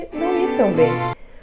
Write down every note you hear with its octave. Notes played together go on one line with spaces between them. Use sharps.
B3 C#4 D4 G4 A4
B2 F4 A4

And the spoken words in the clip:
não ir tão bem.